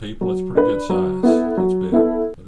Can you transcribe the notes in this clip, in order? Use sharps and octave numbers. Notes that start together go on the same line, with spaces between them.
F#3
D4 B4
F#3
B3 E4 A4
F#3
B3 E4 A4